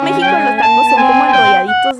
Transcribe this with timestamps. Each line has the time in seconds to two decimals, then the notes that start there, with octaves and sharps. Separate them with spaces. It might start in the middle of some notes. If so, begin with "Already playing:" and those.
Already playing: C#4
0.22 G5
0.27 G#5
0.58 G#5
0.62 A5
0.89 A5
0.97 C4 G#5
1.28 G#5
1.32 G5
1.68 F#5